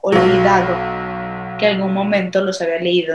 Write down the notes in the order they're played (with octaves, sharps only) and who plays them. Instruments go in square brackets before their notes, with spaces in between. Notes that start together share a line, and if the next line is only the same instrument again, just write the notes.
[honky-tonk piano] B1 F#3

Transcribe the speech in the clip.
olvidado que algún momento los había leído.